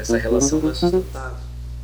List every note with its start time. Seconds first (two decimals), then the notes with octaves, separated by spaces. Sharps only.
0.09 A#2
0.31 B2
0.41 C#3
0.52 D#3
0.62 D#3
0.82 F3
0.93 F#3